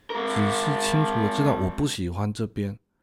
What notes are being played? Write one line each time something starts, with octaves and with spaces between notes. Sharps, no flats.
G#3 A#4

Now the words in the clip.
只是清楚的知道我不喜欢这边，